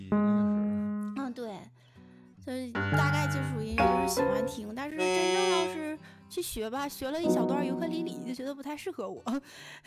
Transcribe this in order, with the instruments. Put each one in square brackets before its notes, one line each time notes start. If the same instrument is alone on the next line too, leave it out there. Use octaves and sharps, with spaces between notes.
[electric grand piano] G#3
[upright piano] G2
[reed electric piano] D3 G#5 F6
[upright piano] F#3 G#5 D#7 [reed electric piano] G4 F5 C#6
[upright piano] C#3 [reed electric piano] B4 C5 A5
[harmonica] F#3
[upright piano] F3 F#3 B3 D#4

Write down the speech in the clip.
那个时候，嗯，对，所以大概接触音乐就是喜欢听，但是真正要是去学吧，学了一小段尤克里里，就觉得不太适合我，